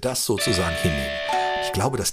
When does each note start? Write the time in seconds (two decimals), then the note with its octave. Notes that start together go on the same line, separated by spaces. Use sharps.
0.39 D5 E5
1.29 F#4 A5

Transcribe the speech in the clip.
das sozusagen hinnehmen. Und ich glaube, dass